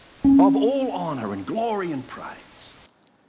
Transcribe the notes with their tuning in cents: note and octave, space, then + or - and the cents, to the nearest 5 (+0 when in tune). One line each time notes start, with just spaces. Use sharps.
C#4 -10